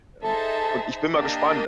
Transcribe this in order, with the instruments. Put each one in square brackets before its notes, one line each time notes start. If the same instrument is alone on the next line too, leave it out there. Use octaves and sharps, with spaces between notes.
[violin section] D#4 G#4 C5 E5 A5 [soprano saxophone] A4
[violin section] A#3 D4 G4 A#4 D#5